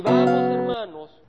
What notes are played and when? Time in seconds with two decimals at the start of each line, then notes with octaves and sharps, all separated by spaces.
0.06 C#3 F#3 B3 E5
0.27 F5